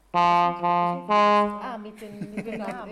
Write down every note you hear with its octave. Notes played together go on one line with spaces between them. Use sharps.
F3
F3
G#3